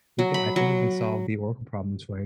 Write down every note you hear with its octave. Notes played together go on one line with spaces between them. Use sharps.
F#3
B5
F#3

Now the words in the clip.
We could, I think, we can solve the Oracle problem this way.